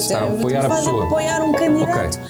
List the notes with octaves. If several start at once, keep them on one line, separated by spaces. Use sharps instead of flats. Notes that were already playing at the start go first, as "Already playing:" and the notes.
Already playing: B1 B2 A3 D#4 G#5
B1 B2 A3 D#4
D#2 C#3 E3 A3 A5
B5
A5
D#2 C#3 E3 A3 G#5
A5
A5
C#5
C#2 B2 F#3